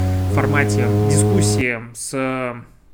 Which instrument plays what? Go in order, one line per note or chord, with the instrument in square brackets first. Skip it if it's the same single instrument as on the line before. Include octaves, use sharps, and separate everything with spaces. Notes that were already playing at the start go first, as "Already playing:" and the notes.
Already playing: [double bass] F#2
G#2